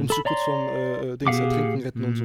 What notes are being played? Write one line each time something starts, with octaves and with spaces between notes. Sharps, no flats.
A4 B5
C#5 D5 A#5 C6
G4 G#4 F5 F#5 D6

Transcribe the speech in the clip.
Um sie kurz vorm äh, äh, Dings Mhm, ertrinken retten und so.